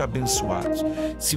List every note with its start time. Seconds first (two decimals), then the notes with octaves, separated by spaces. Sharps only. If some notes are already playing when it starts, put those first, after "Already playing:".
Already playing: C2 A#2
0.22 G4 G5
0.36 G#4 G#5
0.43 D#5
0.50 F4 F5
0.64 D#4 D#5
0.78 D#4 D#5
0.97 D#4 D#5